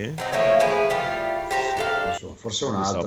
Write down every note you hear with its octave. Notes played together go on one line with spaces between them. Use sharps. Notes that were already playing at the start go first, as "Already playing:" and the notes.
F#3 C4 D#4
F3 A3 A#3 C#5
A2 F3 G#4 B4
A2 G3 F4
G4 C5 A#5
D4 A4 F5